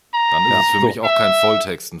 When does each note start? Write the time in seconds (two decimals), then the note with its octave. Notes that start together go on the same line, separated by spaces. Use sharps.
0.14 A#5
1.04 E5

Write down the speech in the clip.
dann ist ja, es für so. mich auch kein Volltexten.